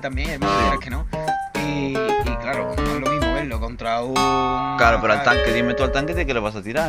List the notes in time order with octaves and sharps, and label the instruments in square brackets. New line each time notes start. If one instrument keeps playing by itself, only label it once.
[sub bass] F1 [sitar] G2
[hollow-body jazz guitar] D#3
G5
F#2
A3
G#4
A#2
B1
D3
D5
E4
[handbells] F#5 A5 C#6 D#6
G#4 C#5 D5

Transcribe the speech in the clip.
también, hermano, Sí. quieras que no. Y, y claro, no es lo mismo verlo contra un. Claro, pero al tanque, dime tú al tanque de qué le vas a tirar,